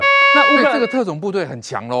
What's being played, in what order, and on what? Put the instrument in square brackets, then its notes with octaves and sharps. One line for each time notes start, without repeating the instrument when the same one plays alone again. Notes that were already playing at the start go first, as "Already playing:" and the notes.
[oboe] C#5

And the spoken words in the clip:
哦、那乌克兰这个特种部队很强喽。